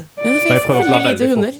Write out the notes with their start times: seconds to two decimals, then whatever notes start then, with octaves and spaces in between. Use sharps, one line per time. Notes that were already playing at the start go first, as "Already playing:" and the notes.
0.20 D5
0.75 F#5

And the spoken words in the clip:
Ja, det Men jeg prøver å bla veldig lite hunder.